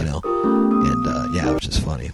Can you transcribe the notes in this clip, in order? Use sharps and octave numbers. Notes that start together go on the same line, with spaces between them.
F4 G4 A#4 D#6
A3 B3 C#4 G4
B3 D#6
C4 D#4 G4 A#4 D5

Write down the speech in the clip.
You know, and uh, yeah, which is funny.